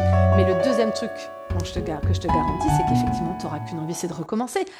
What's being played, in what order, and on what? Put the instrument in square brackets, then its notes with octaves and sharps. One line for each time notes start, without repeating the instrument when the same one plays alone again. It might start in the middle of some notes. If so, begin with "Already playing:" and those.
Already playing: [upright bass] F#2 [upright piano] D5 F#5
[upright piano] C#5 E5
C#5
C#5
D5
C#5
[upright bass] F#2
G#2
F#2
[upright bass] E2 [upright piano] G#5 B5
[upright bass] F#2
[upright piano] G#5
[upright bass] D3 [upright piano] F#5 A5
[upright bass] B2
A2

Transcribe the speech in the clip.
Mais le deuxième truc que je te garantis, c'est qu'effectivement, tu n'auras qu'une envie, c'est de recommencer.